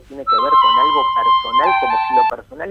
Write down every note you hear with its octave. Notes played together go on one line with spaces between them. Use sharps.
E6
C6
C6
B5
C6
C6
A5
G5
A5
A5